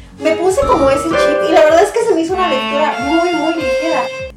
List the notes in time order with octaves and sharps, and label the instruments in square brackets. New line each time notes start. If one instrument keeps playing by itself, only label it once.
[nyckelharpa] G#4
[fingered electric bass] C#2 G2 B2 [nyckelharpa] A#4 D5 [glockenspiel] E6
[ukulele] G4 B4 C5 D5
[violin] A3
F5
C5